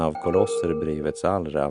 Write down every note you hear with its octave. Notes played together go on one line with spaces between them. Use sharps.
G5
G#4
A#4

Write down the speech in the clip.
av Kolosserbrevets allra